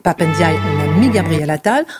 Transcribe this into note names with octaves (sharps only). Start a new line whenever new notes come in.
G2 E3 A4